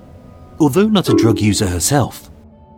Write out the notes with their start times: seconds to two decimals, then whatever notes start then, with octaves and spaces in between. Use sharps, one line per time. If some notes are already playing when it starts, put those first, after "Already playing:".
1.07 D4 E4 F#4 G#4